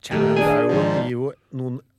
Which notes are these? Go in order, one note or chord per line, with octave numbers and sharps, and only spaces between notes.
D#3 A3 G4 A#4
D4 G#4 D5 G#5
G#2 D#3 F3